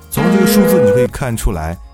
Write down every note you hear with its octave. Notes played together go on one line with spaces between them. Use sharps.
G#3 A#3 A#4
B4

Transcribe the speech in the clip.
从这个数字你就可以看出来，